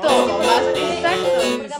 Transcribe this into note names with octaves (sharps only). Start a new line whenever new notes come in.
F3 B3 F#4 A4
F2
F3 B3 F#4 A4
F2
D3 F#3
F2
D3 F#3
F3
B3 F#4 C#5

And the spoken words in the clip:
¿no? Sí, porque más aparte- Exacto. sí, porque sí.